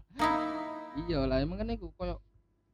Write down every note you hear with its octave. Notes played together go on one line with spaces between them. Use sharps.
A#3 D#4 E4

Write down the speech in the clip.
iya lah emang kan iku koyo